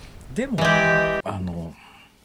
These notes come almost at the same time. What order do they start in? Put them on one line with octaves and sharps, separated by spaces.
E3 G#3 G4